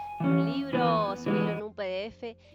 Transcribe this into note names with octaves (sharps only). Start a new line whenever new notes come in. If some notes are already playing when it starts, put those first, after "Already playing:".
Already playing: G#5
E3 C#4
E3 B3
E3 G#3 B3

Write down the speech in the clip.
un libro o subirlo en un PDF